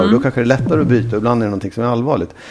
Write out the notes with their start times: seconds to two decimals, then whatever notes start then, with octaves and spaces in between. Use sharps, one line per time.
0.59 A#2
0.66 F3
0.73 G#2
0.80 F3
0.87 A#2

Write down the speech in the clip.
Mm. Då kanske det är lättare att bryta. Ibland är det någonting som är allvarligt.